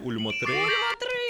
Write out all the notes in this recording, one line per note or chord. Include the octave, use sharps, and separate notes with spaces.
F#7
D7 E7
C#6 D6 A6 C7
C7
G6 A#6 B6 F#7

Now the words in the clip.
Ульмо 3 Ульмо 3!